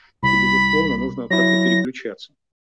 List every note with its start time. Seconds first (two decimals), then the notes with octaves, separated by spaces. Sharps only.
0.23 C2 B5
1.31 F#3 E4 A#6